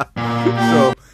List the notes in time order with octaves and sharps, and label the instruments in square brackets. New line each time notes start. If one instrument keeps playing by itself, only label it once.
[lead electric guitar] A#2
[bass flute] A#3 [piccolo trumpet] G4